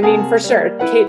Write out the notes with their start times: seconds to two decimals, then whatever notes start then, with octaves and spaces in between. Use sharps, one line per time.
0.02 C3 A#3 G#4 F#5 A5
0.44 G3 A#3
0.79 E4 B4 F#5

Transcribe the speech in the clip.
mean, for sure, Kate